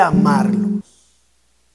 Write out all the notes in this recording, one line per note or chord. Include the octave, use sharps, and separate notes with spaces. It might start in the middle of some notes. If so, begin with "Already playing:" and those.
F#3 G#3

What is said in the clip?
amarlos.